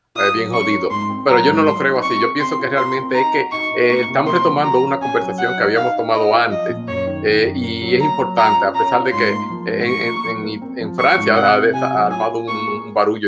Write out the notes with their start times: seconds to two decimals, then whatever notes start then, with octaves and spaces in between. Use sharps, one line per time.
0.15 F4 D#6
0.34 F#3
0.53 C#4 C#6
0.72 A#4
0.91 G#2 C6
1.09 C4
1.28 F#3 A#5
1.47 G#2
1.66 F#3 C6
1.85 D#4
2.03 C4 C#6
2.21 G#4
2.40 C4 C6
2.59 F4
2.77 A#4 C6
2.96 C4
3.15 D#4 A#5
3.34 F#4
3.52 D#4 C#6
3.71 D#4
3.90 A#3 C#6
4.08 C3
4.26 A#3 C6
4.46 F3
4.64 F#4 A#5
4.82 C#4
5.01 C#4 G#5
5.20 F#3
5.39 F#3 F#5
5.57 D#4
5.76 D#4 F5
5.95 D#4
6.14 F4 D#5
6.32 F4
6.51 F3 D#5
6.69 A#2
6.88 F#2 C#5
7.07 D#3
7.26 D#3
7.44 F#2
7.63 A#3
7.82 F#3
8.00 A#3 A#5
8.19 F#3
8.37 F4 A#5
8.56 C#4
8.75 C#4 A#5
8.94 F4
9.12 G#2 C6
9.31 A#3
9.50 F3
9.68 G#2
9.86 F3 C#6
10.06 A#3
10.25 F3
10.43 A#3
10.62 C4
10.81 F3
10.99 F3 C#6
11.17 G#2
11.36 C3 F#5
11.55 C3
11.74 C3 G#5
11.92 F#3
12.11 F4 G#5
12.29 F4
12.48 A#3 C#6
12.68 G#4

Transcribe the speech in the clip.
eh, bien jodido. Pero yo no lo creo así. Yo pienso que realmente es que eh, estamos retomando una conversación que habíamos tomado antes eh, y es importante, a pesar de que en, Francia ha, ha, armado un, barullo